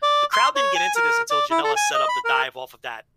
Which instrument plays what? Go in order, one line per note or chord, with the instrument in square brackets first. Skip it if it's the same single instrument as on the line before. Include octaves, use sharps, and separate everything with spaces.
[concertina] D5
C6
C#5
G#5
A#4
D5
E4
A4
G#5
D#5
B5
A#4